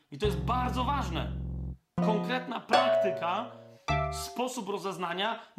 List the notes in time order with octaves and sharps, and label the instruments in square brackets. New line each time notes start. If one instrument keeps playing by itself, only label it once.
[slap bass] C2 F3
[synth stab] F3 [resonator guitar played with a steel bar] B3 D#5
[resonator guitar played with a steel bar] A#2 E5 [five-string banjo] C#5 D5 F#5 [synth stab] F#6
[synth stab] D2 E5 D6 [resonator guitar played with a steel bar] G4 F5 A5